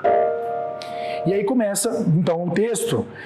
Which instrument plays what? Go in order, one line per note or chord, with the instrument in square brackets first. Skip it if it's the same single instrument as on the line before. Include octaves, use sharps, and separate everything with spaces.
[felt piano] A#4 D5 D#5 F5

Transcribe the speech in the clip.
E aí começa então o texto